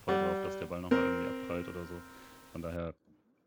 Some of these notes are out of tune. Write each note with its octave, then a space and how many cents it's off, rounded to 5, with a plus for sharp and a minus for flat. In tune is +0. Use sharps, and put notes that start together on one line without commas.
G3 -20 F#5 +10
C4 +0 A#4 +10